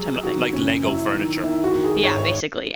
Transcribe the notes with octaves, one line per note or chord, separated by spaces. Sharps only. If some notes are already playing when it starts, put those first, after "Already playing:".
Already playing: F#3 G#4
D#3 F#4
F#1 C#4
F#3 E4
D#3
D#3 E4
F#4
D#3
G#4
G#1 C#5
C#5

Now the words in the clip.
type of thing. Like Lego furniture. Yeah, basically.